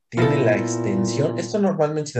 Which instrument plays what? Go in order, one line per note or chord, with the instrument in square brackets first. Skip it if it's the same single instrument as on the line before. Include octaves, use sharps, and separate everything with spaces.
[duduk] A#2 [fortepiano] F3 A4 [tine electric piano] B3 E4 A#6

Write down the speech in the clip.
tiene la extensión, esto normalmente se